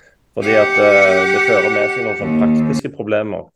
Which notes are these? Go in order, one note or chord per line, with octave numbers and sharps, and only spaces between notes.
G4 F#5
D#2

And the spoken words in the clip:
Fordi at uh, det fører med seg noen sånn praktiske problemer.